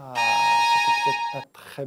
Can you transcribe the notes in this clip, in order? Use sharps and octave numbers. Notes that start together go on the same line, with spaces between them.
G#5 A#5